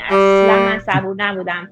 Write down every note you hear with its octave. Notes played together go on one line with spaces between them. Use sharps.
G3